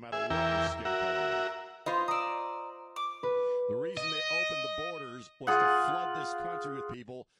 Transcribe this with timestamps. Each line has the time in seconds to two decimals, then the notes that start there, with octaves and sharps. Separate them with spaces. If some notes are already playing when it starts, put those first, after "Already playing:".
0.12 G#4 E5
0.30 E2 E4 A#4 G5
0.85 F#4 A#4 E5
1.86 B3 F4 C5 D#5
2.08 D5 A#5 D#6 E6
2.96 D6
3.23 B4
3.97 D#5
5.47 F4 G#4 F#5